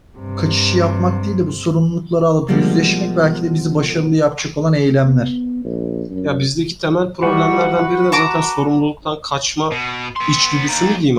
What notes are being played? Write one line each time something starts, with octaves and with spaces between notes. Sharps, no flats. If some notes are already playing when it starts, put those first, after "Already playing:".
G2 C3
B2 F3 G3 G#3 A#3
B3
A#1
F#2
D#3 G3 F#4
B4
A5 A#5 D6
B2
B3 C6
A#3 D#4